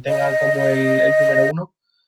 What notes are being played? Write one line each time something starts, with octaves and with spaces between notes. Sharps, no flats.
D#5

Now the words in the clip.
tengan como el número uno,